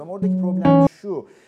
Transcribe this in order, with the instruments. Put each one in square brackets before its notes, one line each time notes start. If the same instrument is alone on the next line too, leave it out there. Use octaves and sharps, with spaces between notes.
[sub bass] F#3
[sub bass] E3 [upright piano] C#4